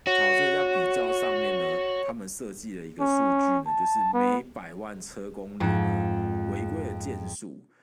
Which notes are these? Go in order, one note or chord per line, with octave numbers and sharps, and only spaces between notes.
F#4 C#5
C#4
A5
B3
F2 G#2